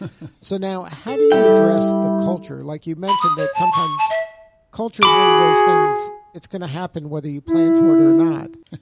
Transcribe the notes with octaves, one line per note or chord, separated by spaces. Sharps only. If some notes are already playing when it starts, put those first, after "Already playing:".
A4
G3 E4 G4 A4 G5
B5
D#6
C#5
A5
C#6
A5
E5
F#4 G#4 B5 D6
E4